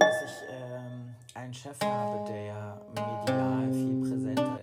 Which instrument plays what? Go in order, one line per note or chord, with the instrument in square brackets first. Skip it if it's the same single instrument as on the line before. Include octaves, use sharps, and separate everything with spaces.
[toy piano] D#5
[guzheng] G#3
G#3
C3
D4